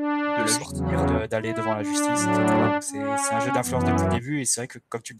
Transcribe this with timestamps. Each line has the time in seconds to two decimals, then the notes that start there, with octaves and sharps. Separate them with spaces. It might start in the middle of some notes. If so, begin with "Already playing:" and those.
Already playing: D4
0.64 E2 C#3 F#3
1.39 E4
1.76 D4
2.14 A2 F#3
2.89 C#4
3.63 F#2 E3 B3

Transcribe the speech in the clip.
de, la sortir, d'aller devant la justice, etc. Donc c'est un jeu d'influence depuis le début et c'est vrai que comme tu le